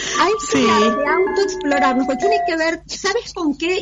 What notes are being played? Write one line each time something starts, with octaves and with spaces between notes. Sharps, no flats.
D6
G#4
D#5
F#4
D#4
F#5
F5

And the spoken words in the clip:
a esto de, de autoexplorarnos, porque tiene que ver, ¿sabes con qué?